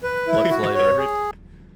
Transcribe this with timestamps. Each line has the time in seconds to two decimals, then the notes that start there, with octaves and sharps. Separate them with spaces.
0.03 B4
0.27 E4
0.50 F#4
0.74 C#5
0.98 G#4